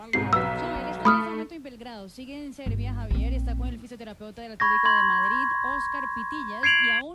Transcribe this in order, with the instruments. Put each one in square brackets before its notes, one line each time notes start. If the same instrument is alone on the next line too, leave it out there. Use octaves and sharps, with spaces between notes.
[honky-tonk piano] C2 G#2 B2 [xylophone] C7
[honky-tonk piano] B1 B3 B6 [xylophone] E6
[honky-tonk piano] A3 [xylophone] B5 D#6 F6
[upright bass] G1
A#1 C4
[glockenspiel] B5 C#6 G#6 A#6
C6 G#6
G#6 C7 D7 F7 F#7